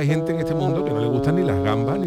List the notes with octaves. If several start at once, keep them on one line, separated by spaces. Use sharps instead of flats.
E3
F#3
E3
D3
C#3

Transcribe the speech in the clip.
hay gente en este mundo que no le gustan ni las gambas ni